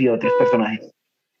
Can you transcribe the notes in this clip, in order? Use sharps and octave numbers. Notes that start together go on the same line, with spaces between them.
B4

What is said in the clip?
y a otros personajes.